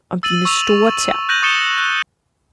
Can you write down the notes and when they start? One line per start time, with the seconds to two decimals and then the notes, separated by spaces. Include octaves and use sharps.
0.23 E6 A6 D#7 F#7
0.45 C#6 E6 D#7 F7
1.29 F#6 G6 A#6 D#7 F#7
1.42 C#6 D#6 A6 C#7 E7 G7
1.78 F#6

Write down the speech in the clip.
om dine store tær.